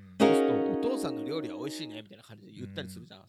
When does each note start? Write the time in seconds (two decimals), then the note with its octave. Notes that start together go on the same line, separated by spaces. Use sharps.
0.20 C#4 D#4 F#4 G#4 A#4 F5